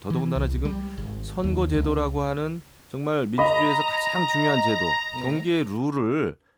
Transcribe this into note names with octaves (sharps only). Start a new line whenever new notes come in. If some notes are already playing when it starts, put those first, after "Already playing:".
E3
C2
G3
G#1
D#2
C#2
D#5 A#5 B5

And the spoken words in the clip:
더더군다나 지금 선거제도라고 하는 정말 민주주의에서 가장 중요한 제도, 예. 경기의 룰을